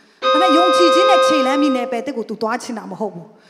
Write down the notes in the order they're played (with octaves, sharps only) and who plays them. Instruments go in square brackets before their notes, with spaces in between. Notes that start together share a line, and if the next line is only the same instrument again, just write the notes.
[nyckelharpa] C5 D#6